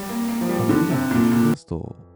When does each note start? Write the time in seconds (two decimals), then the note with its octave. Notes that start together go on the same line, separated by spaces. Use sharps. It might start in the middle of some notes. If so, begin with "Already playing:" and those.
Already playing: G3
0.09 A#3
0.28 A#3
0.41 F3
0.49 G3
0.69 D3
0.90 C3
1.11 A#2
1.31 A#2